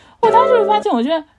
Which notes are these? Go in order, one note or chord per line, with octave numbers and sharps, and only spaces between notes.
G#2 C#3 G4 A4 A#4 E5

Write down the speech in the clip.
我当时就发现，我觉得。